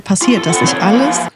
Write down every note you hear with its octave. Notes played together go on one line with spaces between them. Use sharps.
F4
A4
C4 F#5
D#2 C#5
A#3
E3 F3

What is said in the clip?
passiert, dass ich alles